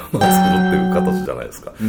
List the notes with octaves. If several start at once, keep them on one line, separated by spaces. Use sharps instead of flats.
F#3 G5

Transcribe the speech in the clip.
まあ、作るっていう形じゃないですか、